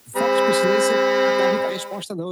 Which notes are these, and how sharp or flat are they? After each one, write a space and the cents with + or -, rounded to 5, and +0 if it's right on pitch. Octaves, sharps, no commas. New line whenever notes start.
G#3 -45 C4 +0 B5 +5